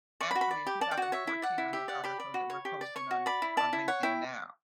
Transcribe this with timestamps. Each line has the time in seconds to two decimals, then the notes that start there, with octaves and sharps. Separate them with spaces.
0.20 D5 C#6
0.31 B5
0.35 F#4
0.41 B5
0.51 D5
0.67 G4
0.81 D5 A5
0.91 G5
0.97 F#4 F#5
1.12 C#5 E5
1.27 E4
1.42 D5 F#5
1.58 E4
1.73 G4 E5
1.88 D5 F#5
2.04 G4 B5
2.20 D5
2.34 F#4
2.50 C#5
2.65 G4
2.81 D5
2.96 C#5 C#6
3.11 F#4
3.26 D5 B5
3.42 E4
3.57 D5 A5
3.73 E4
3.88 C#5 F#5
4.03 E4 G5